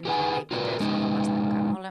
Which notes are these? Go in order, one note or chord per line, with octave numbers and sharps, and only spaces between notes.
G4 G#4 B4 C5 F#5 G#5
F4 F#4 A#4 B4 D5
G#3 C#4 D#4 G4